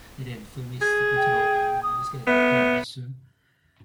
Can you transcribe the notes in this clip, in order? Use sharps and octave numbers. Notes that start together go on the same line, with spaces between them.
G#4
G5
D#6
B3 E5